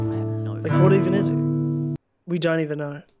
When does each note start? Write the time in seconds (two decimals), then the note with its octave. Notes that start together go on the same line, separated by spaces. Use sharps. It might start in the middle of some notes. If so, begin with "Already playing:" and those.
Already playing: A2 A3 D4
0.69 D3 B3 E4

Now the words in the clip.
I have no Like, what even is it? We don't even know.